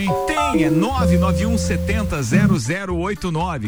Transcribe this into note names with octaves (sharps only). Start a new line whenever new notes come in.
G4 C#5 F#5 B5
F5 A5 D#6 E6
D#4 E4 B4
E2 F3 C5
C3 E3 G3 G#3